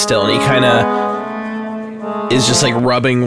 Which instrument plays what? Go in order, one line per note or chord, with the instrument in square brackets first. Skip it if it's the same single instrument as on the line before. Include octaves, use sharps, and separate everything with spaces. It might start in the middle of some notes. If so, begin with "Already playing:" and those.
Already playing: [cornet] G#3
[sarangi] C#4
B3
A3
[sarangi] G#3 [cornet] A3
[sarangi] F3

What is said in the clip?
still, and he kind of is just like rubbing